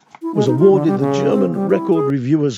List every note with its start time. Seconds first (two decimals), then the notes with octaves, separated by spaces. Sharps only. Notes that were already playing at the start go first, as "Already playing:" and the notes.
0.22 E4
0.35 G#3
0.47 D#4
0.59 F4
0.72 D3
0.87 G3
1.01 C#3
1.33 C4
1.54 G3
1.71 E4
1.93 G#4